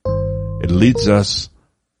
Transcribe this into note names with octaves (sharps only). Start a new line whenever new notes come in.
G1 G2 D#3 C5
A#4